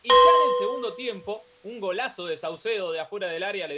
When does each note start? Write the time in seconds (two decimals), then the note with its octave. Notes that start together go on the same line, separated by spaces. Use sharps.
0.10 B4 C6 A#6